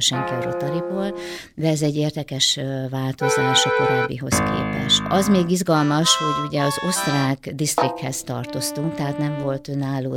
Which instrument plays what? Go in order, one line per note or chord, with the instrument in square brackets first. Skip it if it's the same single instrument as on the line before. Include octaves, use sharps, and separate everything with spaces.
[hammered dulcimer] F3 G#3
[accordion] A4 B4 G5
[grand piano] G#1
[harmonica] G3
C5 E5
C#5 A5
G3 E4 G5
[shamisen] E3 F3 D#4
[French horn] D4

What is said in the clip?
senki a Rotariból, de ez egy értekes változás a korábbihoz képest. Az még izgalmas, hogy ugye az osztrák disztrikthez tartoztunk, tehát nem volt önálló